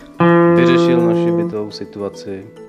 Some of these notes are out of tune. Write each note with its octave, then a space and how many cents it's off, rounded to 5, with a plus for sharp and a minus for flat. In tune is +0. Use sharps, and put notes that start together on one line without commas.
F3 -40